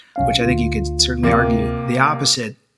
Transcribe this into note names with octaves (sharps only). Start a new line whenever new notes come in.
B1 C#4 F5
D2 F4
C3 A#3